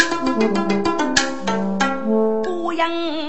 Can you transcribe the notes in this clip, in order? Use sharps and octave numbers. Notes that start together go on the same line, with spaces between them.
C4
A3
G3
G3
C4
G3
A3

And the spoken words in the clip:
姑娘